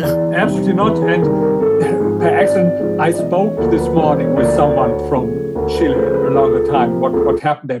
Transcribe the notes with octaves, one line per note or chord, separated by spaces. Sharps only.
E2 D5
C3 D#3 G3
E2 B4
G#4
C3 D#3 G3 A#4
A#4
G#1 A4
G#4
G#2 F3 G#4
G#4
G#1 D5
G#2 F3
D5
E1 D#5
C#5
D2 D3 F3 A#3 A4
B4
E1 C5
C#5
D2 D3 F3 A#3 D5
D5
D2 C#5
C#3 F3 A3
D2 A#4
B4
B4
C#3 F3 A3 C5
B4
C#2 A4
C3 F3 A#3
C#2 A4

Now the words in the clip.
Absolutely not. And per accident, I spoke this morning with someone from Chile a longer time. What what happened there?